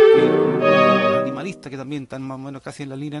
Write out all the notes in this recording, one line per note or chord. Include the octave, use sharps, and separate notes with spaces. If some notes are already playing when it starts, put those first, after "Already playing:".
Already playing: G4 A4
D#3 F#3 B3
D#3 G3 B3 C#5 D#5